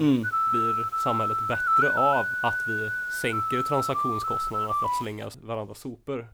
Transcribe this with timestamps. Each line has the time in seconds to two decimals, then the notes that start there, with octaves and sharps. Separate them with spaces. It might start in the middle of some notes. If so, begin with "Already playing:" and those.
0.24 F#6
0.32 E6
0.92 E6
1.52 F#6
1.67 E6
1.82 F#6
1.97 E6
2.13 F#6
3.33 E6
3.94 D6
4.24 E6
4.53 E6
4.69 D6
4.84 B5